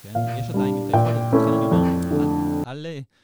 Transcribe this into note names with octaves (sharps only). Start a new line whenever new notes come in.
A#2 F5
G3 D4
A#2 G5
A3 C#4 E4
F2
D3 A3 D4